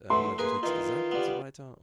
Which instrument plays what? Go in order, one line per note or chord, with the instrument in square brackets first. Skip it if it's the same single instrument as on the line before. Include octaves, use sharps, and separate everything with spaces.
[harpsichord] E3 F#3 [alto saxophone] A3 [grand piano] C6
[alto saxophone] A#3 [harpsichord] G#4 A#4 B4
[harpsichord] D#3 E3 D#4 [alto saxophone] F4
[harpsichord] G3 B3